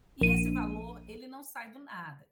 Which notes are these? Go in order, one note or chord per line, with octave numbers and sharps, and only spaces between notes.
A#1 D#7